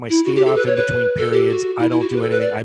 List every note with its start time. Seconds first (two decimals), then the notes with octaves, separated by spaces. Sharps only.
0.10 E4
0.25 F#4
0.36 G4
0.46 A4
0.56 B4
0.66 C#5
0.76 B4
1.18 A4
1.33 G4
1.49 F#4
1.79 E4
1.91 E4
2.00 F#4
2.11 G4
2.16 B4
2.21 A4
2.31 B4
2.41 D5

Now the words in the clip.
my skate off in between periods. I don't do anything. I